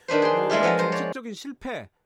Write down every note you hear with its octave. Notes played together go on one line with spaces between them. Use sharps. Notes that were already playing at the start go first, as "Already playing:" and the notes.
D#3 D4 B4 C5
G#4 C6
G3 G#3 E4 F4 G4
F3 B3 F#5 G#5 A#5
C5
C#5 D5